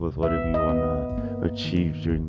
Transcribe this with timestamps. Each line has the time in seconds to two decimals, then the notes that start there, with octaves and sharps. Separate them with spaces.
0.23 B3 E5
0.54 D#5
0.69 B3
1.18 A#3
1.64 D#3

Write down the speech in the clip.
with whatever you wanna achieve during